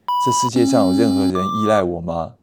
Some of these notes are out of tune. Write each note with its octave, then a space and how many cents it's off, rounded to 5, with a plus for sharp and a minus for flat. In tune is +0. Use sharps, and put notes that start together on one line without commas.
B5 -5
C#4 -40
D6 +5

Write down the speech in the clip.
这世界上有任何人依赖我吗？